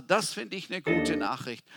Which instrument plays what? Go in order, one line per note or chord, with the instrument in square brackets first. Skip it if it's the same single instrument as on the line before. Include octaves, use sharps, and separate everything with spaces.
[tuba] D#2 [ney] D4 [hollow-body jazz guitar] A4 D#5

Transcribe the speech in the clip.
das finde ich eine gute Nachricht.